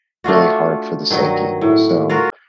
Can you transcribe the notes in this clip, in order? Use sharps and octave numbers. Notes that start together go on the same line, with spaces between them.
A3 D4 F4 F#4
G2 D#3 F#3 D#5
A2
F4 F#4 A#4